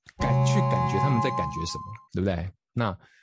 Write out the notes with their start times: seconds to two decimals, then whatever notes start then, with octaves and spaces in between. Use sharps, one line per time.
0.20 C3 F#3 G#3 G#5 C6